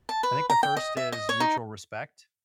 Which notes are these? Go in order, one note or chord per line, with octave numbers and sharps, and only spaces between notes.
A5
B4
A#5
G5
D#5
E5
D#5
C#5
D#4